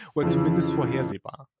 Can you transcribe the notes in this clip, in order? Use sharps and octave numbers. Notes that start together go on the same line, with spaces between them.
F2 C#3 E3